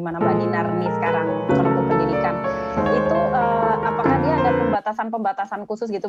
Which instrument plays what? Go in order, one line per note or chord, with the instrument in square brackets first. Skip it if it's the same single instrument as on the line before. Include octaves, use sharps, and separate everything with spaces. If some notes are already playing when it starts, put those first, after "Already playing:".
[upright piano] A#2 F3 G#3 A4
A#4
B4
C#5
C#2 C#3 F#3 A3 B4
A4
A#4
A4
D5
C#5
D#2 D#3 G#3 C5
C#5
C5
C#5
C5
A#4
A4
A#4
F2 D3 F3 A4
A#4
C5
B4